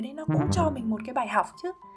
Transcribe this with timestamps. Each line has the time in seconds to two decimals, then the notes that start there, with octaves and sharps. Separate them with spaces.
0.28 D#3
0.37 D3
0.47 G2
0.57 F#2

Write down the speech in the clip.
đấy nó cũng cho mình một cái bài học chứ.